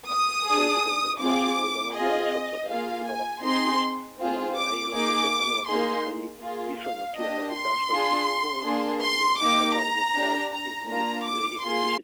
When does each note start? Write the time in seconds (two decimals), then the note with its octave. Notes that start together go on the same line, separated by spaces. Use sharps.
0.10 D#6
0.47 D4 G#4
1.21 C4 F4 G#4 D6
1.96 C4 F4 G#4 D#5
2.70 A#3 F4 G#4 F5
3.07 G#5
3.45 C4 D#4 G#4 C6
4.19 C4 F4 G#4
4.56 D6
4.93 A#3 D#4 G#4 D6
5.68 A#3 D#4 G#4 C6
6.42 A#3 F4 G#4
6.79 F5
7.17 A#3 D4 G4 D#5
7.54 C6
7.91 D4 F4 G#4
8.65 A#3 D4 G#4
9.03 C6
9.40 A#3 D#4 G4 D6
9.77 A#5
10.15 D4 G4
10.52 A#5
10.89 A#3 D4 F4 A#5
11.26 D6
11.63 A#3 F4 G#4 C6